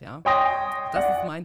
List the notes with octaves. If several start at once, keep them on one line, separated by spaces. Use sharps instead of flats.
C#5 D#5 G5 C6 D#6 A#6
D5 F#5